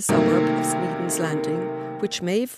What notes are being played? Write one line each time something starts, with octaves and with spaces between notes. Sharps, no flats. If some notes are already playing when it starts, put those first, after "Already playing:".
C3 D#3 F#3 G3 A3 A#3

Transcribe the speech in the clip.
suburb of Sneden's Landing, which Maeve